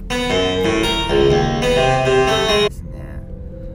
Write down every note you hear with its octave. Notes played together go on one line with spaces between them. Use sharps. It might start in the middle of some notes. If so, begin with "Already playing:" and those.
B3
F#2
A2
A#4
C#2
D#2
B3
C3
C3
A3
G#3